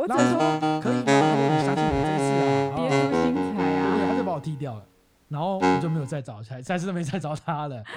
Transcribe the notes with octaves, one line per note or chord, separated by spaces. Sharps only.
B2
D#3
D#3
B2
C#3
D#3
C#3
D#3
C#3
D#3
C#3
D#3
C#3
C#3
E2
F#2
F#2
F#2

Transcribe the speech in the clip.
我然后我说可以吗？他说你相信我这一次 啊，别出心裁啊。对，对对，他就把我剃掉了。然后我就没有再找，下下次都没再找他了。